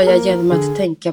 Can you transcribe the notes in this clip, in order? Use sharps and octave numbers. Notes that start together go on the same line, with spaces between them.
G#4
A#3 A#4
F3
D3 G#4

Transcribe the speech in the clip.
jag genom att tänka